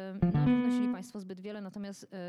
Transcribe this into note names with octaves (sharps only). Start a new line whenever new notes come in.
F3
D3
B3